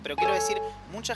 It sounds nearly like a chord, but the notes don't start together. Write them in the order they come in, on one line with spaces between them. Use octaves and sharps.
G#5 A4 C#5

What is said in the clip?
pero quiero decir, mucha